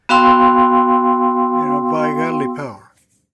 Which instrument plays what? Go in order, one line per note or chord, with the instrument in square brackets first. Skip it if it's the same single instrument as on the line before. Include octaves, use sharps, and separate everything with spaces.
[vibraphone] B3 F#4 F5 G5 C6 E6